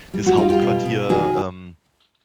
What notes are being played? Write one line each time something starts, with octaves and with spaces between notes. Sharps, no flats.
G3
E4 F#4
G3 D#4 F4
F4 G4
B2
B2
D#3 F#4 G#4